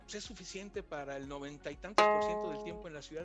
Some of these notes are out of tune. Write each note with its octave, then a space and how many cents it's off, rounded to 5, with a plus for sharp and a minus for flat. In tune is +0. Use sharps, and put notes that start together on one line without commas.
G#3 +20